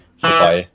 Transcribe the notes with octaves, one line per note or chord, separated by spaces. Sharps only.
E3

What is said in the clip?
vorbei.